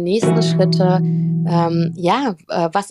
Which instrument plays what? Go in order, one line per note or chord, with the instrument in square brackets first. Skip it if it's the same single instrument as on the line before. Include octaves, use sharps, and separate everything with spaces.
[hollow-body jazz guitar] B1 E3 F#4